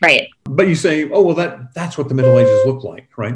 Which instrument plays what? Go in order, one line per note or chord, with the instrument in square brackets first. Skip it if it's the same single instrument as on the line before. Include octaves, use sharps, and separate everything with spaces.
[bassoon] C5